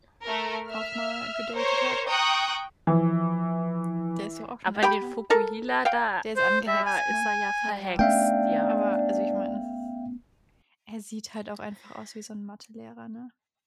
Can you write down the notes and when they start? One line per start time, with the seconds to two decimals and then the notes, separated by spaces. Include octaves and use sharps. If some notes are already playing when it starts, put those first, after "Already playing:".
0.23 A3 A#4
0.68 E5 F6
1.55 A#4 C5 C#5
2.08 G5 A#5 C#6 D#6 F#6
2.87 E3 F3
4.83 G4 G5 B5
5.30 A4 A#4
5.85 F5 G5
6.36 C5
6.67 E5
6.86 G#5
7.99 A3 B3 C#4 D4 E5 F5 G5